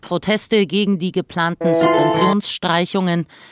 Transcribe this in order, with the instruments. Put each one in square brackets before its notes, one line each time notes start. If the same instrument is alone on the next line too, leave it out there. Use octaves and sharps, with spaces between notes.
[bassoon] E3
[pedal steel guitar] F4 C6
[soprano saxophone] A4
[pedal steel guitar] E3 G#3 C6